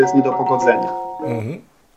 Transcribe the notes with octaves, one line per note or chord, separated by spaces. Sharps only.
F#4 C#5 F#5 A#5
F#5
F#5 A#5
F#5 A#5
F4 C5 F#5 A#5
D#4 A#4 C#5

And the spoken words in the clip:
jest nie do pogodzenia. Mhm.